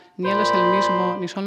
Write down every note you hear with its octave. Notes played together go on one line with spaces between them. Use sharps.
A#2 A#3 C5 D5 B5